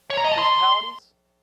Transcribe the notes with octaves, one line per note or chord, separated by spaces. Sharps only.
C#5
A#5
D#5
A5
C6